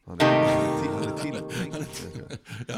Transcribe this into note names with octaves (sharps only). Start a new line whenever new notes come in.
C3 D#3 A3 A#3 D#4 G4